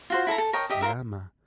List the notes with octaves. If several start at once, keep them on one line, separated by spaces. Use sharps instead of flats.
F4 F#4 C5
E4 A4 F5 A#5
A4
A#4 C#5 D#5 G5
G4 D#5 E5
F4 F#4 A#4 E5